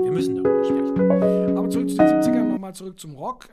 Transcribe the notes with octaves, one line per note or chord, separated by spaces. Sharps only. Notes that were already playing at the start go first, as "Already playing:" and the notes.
Already playing: F#4
C#4
C#4 G#4 B4
C#4
F#3 B4
C#5
G#4 B4 D#5
C#4
C#4
D#4 D#5 F#5
B3